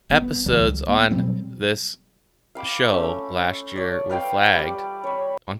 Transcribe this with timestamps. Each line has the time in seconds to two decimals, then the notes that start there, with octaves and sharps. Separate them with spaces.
0.10 G1 B3
0.46 D#1 D2 E3 G3
0.61 C#2
0.89 A#3 B3
1.11 B2 F#3 G3 C4
2.55 F5 B5 D6
2.89 A3 C#4
3.76 C#5 D5
4.10 B4 F5 G5 B5
4.55 G3 D5
5.04 C#5 B5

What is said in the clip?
episodes on this show last year were flagged on